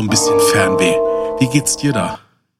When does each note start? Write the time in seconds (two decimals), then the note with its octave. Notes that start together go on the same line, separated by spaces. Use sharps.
0.08 D3 D#3 A#3 D#4
0.27 C#4 C#5 B5 D6
0.57 D#3 A3 C4 C#6
1.05 B4
1.92 A3